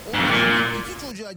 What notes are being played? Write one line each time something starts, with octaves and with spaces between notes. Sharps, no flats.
G#2
F2
G2
A#2